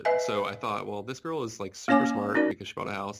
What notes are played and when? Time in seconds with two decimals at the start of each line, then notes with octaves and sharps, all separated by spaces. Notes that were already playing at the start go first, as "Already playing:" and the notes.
0.05 B4 D#5 E5 G#5
1.88 A#3 C#4 C#5 G#5 D6
2.35 C#4 D#4 F#4 A#4 D5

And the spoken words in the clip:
So I thought, well, this girl is like super smart because she bought a house